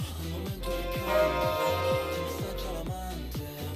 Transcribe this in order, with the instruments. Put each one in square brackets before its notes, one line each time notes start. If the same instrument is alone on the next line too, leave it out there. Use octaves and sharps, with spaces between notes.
[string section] F4 C5
[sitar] D#3 G3 A#3
D#2 A#4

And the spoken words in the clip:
Nel momento piccante Ti messaggia l'amante